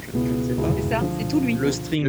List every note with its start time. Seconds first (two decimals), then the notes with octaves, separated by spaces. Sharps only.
0.13 C#2 B2 G#3 B3 E4
0.57 C#2 B2 G#3 B3 E4
1.01 D3 F3